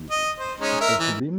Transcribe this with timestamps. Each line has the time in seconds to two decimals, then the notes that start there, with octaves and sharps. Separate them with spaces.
0.10 D#5
0.39 C5
0.60 G#3 C#4 D#4
0.81 A#4 E5
0.99 E3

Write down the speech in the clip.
gewesen. Äh, Problem